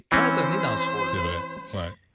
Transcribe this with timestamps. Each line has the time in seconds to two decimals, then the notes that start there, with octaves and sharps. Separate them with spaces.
0.12 E3 C4 C#4 C5